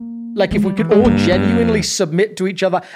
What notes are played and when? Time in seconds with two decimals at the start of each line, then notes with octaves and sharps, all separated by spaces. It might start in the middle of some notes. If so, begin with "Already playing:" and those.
Already playing: A#3
0.51 G#3
0.65 G3
0.78 E3
0.91 G#3
1.05 A#3
1.32 B3